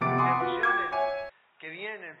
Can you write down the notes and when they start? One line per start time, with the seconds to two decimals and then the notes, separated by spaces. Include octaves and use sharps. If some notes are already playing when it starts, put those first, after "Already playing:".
0.01 F2 C3 B3 D6 A6 D7
0.18 F#5 G#5 B5 C6 D6 D#6
0.40 F4 F#4 B4
0.63 G5 D6 G#6
0.92 C#5 E5 G#5